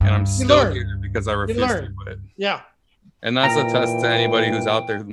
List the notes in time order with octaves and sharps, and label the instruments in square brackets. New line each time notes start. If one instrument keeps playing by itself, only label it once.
[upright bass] C#2 G2
[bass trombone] A#2 [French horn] E3 [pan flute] G5 [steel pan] A#5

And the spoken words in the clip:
And i'm still here because i refuse to quit. Yeah. and that's a test to anybody who's out there who